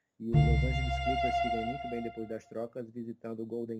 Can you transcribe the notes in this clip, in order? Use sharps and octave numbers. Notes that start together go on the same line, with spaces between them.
C2 D3 F5